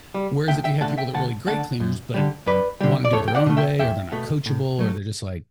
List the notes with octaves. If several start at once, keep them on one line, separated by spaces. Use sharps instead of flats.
G3
D2 E5 G5
E5 G5
D3 A3 F#5 A5
E5 G5
D2 F#5 A5
D3 A3 F#5 A5
F#2
D3 G3
F#2 B4 D5
D3 G3
D5
E2 A4 C#5
G5
D5 F#5
B2 A3
E5 G5
E2 E5 G5
B2 A3
A2
F#3 A3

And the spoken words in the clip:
Whereas if you had people that were really great cleaners, but want to do it their own way, or they're not coachable, or they're just like,